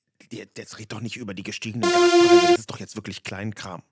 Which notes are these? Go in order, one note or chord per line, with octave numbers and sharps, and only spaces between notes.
F4